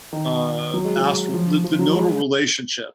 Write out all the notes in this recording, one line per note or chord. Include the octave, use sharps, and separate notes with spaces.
D#3
F#3
G#3
F#3
F3
F3
F#3
G#3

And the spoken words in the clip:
uh, the, the nodal relationship